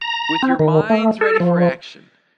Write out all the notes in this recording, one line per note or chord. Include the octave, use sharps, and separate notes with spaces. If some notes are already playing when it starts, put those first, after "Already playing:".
A#5
C4
D#3
A3
A4
F3